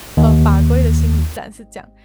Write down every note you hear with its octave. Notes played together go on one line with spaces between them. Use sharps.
D#2